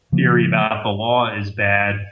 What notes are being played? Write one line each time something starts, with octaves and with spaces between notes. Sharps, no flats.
C#3 F3 A#3